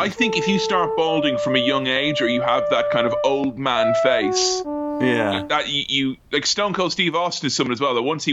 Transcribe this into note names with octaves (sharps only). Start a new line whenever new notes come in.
A4
D5
D5
E5
F#4
D4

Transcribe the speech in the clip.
I think if you start balding from a young age, or you have that kind of old man face, yeah. that you, you like Stone Cold Steve Austin is someone as well that once he